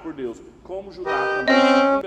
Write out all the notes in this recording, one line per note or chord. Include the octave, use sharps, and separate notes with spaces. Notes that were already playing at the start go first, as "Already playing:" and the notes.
G4 A#4 B4 D#5
C4 C#4 D#5